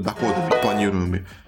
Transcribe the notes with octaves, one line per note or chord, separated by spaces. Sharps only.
F3 F#3 G#3
B2 A3 F#4 B4 D#5